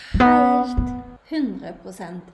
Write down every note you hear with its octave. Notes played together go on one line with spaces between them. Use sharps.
G#3
B3
B3